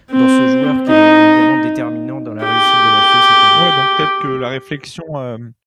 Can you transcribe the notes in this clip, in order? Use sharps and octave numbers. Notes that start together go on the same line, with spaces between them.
C4
D#4
G4